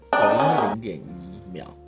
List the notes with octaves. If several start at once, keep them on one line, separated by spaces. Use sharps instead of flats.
D4
D#4
D4
C#4
B3
A#3